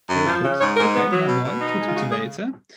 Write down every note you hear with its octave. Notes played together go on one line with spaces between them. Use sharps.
F#2
F3
C#3
G#2 C#5
G#2 A#4
B3
F#3
B2
B2
D#4
G#3
F4
C#3 F#4
C#3 G#4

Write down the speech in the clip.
Heel goed. Oké, nou mooi. Goed om te weten.